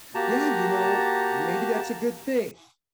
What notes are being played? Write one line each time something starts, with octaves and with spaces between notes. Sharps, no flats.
A#3 F#4 G4 A5 A#5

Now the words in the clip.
yeah, you know, maybe that's a good thing.